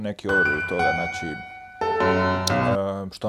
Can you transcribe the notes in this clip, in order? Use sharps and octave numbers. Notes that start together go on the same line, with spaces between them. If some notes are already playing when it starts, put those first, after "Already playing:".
F#6
D7
F#5
A4
F#2
B1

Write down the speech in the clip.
neki overview toga? Znači, e, što